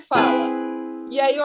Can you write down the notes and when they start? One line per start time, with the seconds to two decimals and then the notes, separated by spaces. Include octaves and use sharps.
0.15 C4 E4 G#4 B4